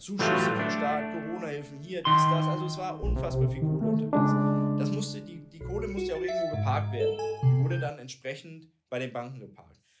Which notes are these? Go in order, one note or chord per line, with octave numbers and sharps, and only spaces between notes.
A2 E3 F#3 G3 A3 F4
A3 D4
D#3 C6
A#1
C3
D#3
A3
C#3 G#3 D4
B1
C#7
F#4
A6
E5
G#2
G#2
A4
G#5
C3
G6